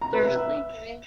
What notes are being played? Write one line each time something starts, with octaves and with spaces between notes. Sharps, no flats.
A#5
B4
E5
E5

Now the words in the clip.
Dursley? His,